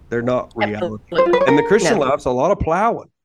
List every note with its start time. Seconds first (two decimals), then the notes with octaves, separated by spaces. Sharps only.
1.18 C5
1.26 F4
1.33 B4
1.41 C#5
1.48 A#4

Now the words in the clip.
They're not reality. Absolutely. And the Christian life's a lot of plowing.